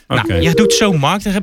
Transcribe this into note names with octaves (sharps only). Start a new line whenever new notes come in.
E4
B4
G4
A#4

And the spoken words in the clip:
Nou, je doet zo markt.